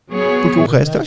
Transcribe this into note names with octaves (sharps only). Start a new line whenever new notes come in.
F#3 B3 G#4 C#5